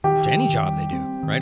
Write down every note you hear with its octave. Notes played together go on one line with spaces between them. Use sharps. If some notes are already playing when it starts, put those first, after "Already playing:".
D#3 G4
D#3
G3
C4
D#3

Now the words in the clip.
to any job they do, right?